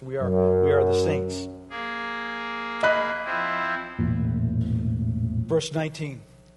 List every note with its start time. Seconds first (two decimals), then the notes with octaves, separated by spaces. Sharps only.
0.21 F#2
1.70 A#3 G#4
2.83 D#5 B5 F#6
3.25 F3 C4 E4
3.99 E1 A1 A#2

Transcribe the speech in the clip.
We are, we are the saints. Verse 19.